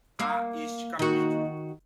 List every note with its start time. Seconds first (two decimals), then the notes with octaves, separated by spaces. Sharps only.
0.19 A#3 F5
0.99 D#3 A#3 D#4 F#4